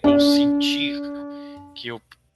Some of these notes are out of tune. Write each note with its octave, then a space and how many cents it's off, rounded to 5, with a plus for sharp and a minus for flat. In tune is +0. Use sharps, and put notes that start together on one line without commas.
D4 -40